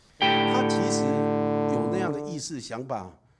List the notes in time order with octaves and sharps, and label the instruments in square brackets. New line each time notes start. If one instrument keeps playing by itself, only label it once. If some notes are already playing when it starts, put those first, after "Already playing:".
[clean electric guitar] A2 G4 G5 [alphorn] D3